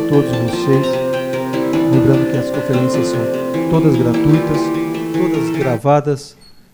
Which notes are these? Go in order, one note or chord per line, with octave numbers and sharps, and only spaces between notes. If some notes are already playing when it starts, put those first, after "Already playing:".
Already playing: E3 A3 D5
C3 G5
A#3 A5
F3 G5 A5
C3
A#5
C3
C3 G5
C3 A#4
G3 E4
E3 D4
C3 D4
C3 D4
C3
C3 D4
A3 C4
F3 D4
C3
C3
E3
E3
A#3
G3 E4
E3 F4 G4
E3 G4
E3
A3
E3
A3 A#4
A4
E3
G4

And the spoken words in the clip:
todos vocês. Lembrando que as conferências são todas gratuitas, todas gravadas